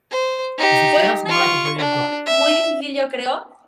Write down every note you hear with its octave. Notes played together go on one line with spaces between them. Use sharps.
C5
D#4 G4
F4 C#6
D4
E5